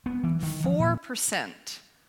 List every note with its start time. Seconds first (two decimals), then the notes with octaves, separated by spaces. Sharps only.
0.06 B3
0.24 E3
0.43 D#3
0.64 F3
0.80 A#2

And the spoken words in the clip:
4%